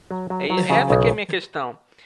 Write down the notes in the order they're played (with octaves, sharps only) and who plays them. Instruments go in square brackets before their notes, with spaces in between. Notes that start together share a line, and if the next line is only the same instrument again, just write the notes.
[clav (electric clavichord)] F#3
F#3
F#3
C#3
B1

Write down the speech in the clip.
É essa que é a minha questão.